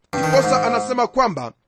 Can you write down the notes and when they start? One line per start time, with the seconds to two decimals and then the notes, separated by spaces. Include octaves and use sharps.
0.13 G2
0.23 D#3
0.33 F3
0.43 G#2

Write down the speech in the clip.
Ndiposa anasema kwamba